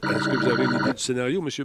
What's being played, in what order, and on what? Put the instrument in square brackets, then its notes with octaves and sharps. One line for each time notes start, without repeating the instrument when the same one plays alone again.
[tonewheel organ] C#3 G3 D#4 E4 F6 F#6